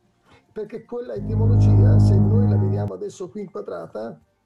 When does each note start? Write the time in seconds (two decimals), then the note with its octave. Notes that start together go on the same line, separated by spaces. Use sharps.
1.19 G#1
2.24 G#2